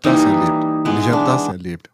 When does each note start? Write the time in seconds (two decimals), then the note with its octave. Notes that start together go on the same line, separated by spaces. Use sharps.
0.05 E3 G3 A#3 D#4
0.85 E3 G#3 B3
1.13 D4